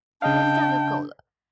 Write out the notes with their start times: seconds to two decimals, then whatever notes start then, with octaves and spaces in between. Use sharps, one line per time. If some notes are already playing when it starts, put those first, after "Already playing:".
0.22 C#3 D4 D#5 F5 G5 A5